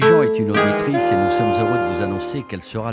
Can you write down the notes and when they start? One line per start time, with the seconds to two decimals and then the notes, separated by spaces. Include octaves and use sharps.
0.02 A3 E4
0.54 D#3 E3 G#3 G4 G#4
0.93 D#2 D4 F4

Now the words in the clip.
Jean est une auditrice et nous sommes heureux de vous annoncer qu'elle sera